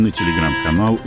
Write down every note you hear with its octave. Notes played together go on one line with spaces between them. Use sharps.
E4 A#5 G#6